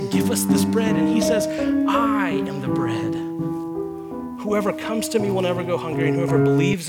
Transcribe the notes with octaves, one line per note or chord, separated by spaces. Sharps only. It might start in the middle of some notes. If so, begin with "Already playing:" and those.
Already playing: G3
G2
G2
D#3
D#4
C#4
C#4
G3
E3
E3
E3
G4
B3
D#4
D#4
B2
B2
C#3
C#3